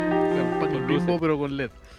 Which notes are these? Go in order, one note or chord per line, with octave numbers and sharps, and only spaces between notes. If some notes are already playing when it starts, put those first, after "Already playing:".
Already playing: F3 D#4 D#5
G4
F3
G4
F3
F3